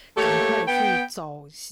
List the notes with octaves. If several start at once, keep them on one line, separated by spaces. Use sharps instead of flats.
A3 A#3 G4 A4 C#5
B3 G5